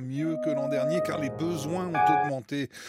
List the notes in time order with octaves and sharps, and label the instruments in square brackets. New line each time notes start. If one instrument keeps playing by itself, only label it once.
[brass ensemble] B3 D#5
[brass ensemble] A#1 D#2 G#2 [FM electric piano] D#5
[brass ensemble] F2 A#2 C#3 [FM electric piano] F#5 G#5 D6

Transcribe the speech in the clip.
mieux que l'an dernier car les besoins ont augmenté.